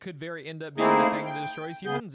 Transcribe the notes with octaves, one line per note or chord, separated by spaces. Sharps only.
A3 A#3 C4 D#4 E4 G#4
G5
C#3 B3 G#4 G6